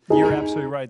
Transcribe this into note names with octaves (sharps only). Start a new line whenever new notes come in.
D#4 G#4